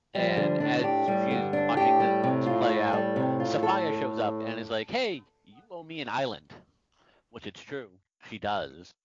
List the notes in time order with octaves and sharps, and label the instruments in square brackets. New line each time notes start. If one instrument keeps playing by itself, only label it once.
[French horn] F3 [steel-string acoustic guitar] G3
[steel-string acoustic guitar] D3
[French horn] A2 [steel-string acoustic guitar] D4
[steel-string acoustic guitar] G4
[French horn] A2 [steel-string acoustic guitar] G3
[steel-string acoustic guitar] D3
[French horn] G2
[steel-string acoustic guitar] D4
[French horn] A2
[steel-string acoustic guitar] G4
G3
C3
F4
A4
[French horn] A2 [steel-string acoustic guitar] G3
[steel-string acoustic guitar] C3
F4
A4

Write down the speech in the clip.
And as she's watching this play out, Safiyah shows up and is like, "Hey, you owe me an island," which it's true, she does.